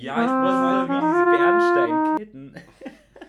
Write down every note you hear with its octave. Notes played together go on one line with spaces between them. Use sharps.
A#3
C4
C#4
D#4
F4
F4
F4
D#4